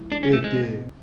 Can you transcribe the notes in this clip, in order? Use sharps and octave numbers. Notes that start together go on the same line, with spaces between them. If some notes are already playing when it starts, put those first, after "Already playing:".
Already playing: F3 G#3 E4
G#3 D4
C#4
A3 C4
G#3
B2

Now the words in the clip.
este,